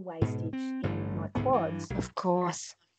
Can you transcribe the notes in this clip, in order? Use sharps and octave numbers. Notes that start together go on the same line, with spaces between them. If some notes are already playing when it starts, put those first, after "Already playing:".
G#2 B2
C4
A1 G2 D3 A3
G1 C#2 G#2 B3
G2 E3
B1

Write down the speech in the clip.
wastage in my quads. Of course,